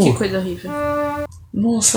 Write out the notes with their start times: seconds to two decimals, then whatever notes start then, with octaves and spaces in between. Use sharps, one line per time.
0.69 D4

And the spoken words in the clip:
Que coisa horrível. Nossa,